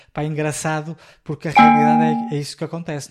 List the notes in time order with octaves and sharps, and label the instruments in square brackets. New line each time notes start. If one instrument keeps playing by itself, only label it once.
[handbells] A#3 G5 G#5 D7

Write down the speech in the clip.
Pá, é engraçado porque a realidade é, é isso que acontece.